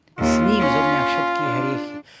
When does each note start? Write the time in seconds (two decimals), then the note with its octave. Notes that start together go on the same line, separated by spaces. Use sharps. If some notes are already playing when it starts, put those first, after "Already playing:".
0.18 D#2 F4
0.60 C#4
1.42 D4